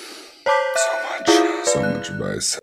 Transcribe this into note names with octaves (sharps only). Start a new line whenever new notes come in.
C5 C#5 A5 D6 G6 B6
E5 F#6
E4 F4 G#4 F5
B4 D5
F#6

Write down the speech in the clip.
so much, so much advice.